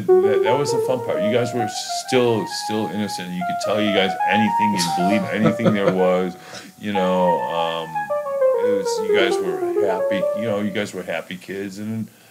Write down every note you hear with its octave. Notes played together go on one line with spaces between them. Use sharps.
F#4
G4
A4
A#4
A4
A#4
A#4
D#5
F5
F#5
G5
F5
G5
G#5
A#5
A#5
G#5
F5
D#5
E5
F#5
F#5
G#5
G#5
A#5
A#5
A#5
G5
F5
D5
C#5
D5
D#5
F#5
G#5
A5
A#5
A#5
A5
A5
G#5
A5
G#5
D5
C#5
C5
A#4
B4
A#4
A4
G#4
F4
G4
F#4
F4
G#4
A4
C#5
C#5
D5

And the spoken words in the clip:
That that was the fun part. You guys were still still innocent. You could tell you guys anything. You believe anything there was. You know, um, it was you guys were happy. You know, you guys were happy kids, and